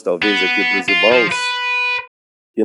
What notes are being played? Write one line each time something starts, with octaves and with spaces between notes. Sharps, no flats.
B3
F4
F3
B4